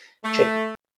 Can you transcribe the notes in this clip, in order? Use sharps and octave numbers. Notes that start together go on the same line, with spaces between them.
A3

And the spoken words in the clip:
Cioè,